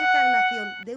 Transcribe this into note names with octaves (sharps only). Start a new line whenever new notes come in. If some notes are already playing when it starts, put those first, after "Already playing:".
Already playing: F#5